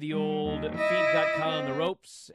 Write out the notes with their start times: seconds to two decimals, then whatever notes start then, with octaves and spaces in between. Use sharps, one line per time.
0.11 G3
0.45 D#2
0.75 E4 D#5
1.49 C4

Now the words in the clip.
the old feet got caught on the ropes